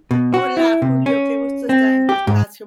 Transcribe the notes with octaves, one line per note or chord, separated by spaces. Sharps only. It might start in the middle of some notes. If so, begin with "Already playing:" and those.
B2
F#4
E4
C3
C#4
C4
G4
G#2